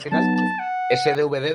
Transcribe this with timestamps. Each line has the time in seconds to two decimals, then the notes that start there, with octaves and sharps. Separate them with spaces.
0.11 F#3 B3 D#4 A5
0.36 A5
0.59 F#5